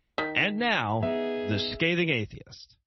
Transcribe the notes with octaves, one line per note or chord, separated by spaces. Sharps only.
D#3 B6
B3 D#4 G#4 E5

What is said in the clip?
And now, The Scathing Atheist.